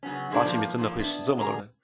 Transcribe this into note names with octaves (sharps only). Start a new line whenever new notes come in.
C#3 F#3 B3 C#4
G#2 C#3 G#3 A3 C4 D4
A#2 F3 A#3 B3
A#2 D#3 F3
B3 D4 E4
D3 G#4 A#4 C5 A#5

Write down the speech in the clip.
八千米真的会死这么多人。